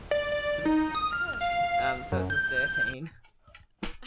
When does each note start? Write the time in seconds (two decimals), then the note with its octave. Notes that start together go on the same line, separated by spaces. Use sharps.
0.11 D5
0.32 D5
0.65 D#4
0.95 D#6
1.11 F6
1.41 F5
2.12 F#2
2.30 G6